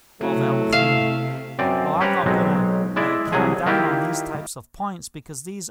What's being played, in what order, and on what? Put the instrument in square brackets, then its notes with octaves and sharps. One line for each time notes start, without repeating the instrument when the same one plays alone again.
[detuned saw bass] C3 [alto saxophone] F#3 [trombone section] A3 E4
[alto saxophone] E5 [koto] F5
[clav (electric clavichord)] F#2 C4 D5
C#4 G4 B4 C5 F#5 A#5
B1 F#3 G#3 C4
G#3 E4 D5 E5
C2 F#3 G#4
D#3 A#3 E4 F4 G4